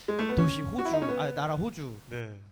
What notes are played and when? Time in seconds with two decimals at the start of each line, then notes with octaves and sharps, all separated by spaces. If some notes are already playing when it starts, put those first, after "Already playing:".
0.08 G#3
0.19 A3
0.29 B3
0.38 C#4
0.78 F#4
0.85 E4
0.93 D#4
1.02 C#4
1.09 B3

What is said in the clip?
도시 호주, 아 나라 호주. 네.